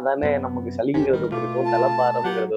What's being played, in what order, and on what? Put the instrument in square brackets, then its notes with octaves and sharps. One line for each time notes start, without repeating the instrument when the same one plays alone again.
[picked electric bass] F#2 C3 B3
[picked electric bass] F#1 C3 C#4 [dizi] G4
[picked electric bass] A1 D#3 G3 [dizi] A#4
[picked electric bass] B2 A3 [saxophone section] F4 [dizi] D6
[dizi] A5
[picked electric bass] F#3 [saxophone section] F4 G4 F#5